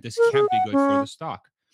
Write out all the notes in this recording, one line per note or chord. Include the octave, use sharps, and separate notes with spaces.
A#4
G#4
F#5
C#4